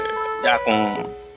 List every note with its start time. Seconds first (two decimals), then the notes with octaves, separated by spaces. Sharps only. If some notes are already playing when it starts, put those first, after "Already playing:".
Already playing: A4
0.16 B5 E6
0.43 B4 C#5
0.70 F#5 A5 E6
0.97 G#4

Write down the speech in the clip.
ya con,